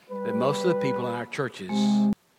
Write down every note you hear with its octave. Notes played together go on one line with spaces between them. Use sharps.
G3 B4
C3 G#3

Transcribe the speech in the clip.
that most of the people in our churches